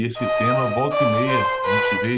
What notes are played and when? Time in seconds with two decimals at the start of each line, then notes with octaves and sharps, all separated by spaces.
0.19 D#5
0.92 D5
1.29 C5
1.65 B4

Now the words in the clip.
esse tema, volta e meia, a gente vê